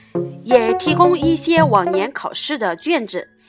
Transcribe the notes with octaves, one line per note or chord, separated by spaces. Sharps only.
C#3 F3
F2 F#4
F#4
C#3 F3 F4
D4
C#2 C#4
C#3 F3
F4
D4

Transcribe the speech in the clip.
也提供一些往年考试的卷子，